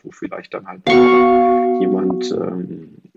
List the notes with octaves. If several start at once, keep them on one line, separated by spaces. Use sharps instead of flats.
B3 F#4 F5 C#6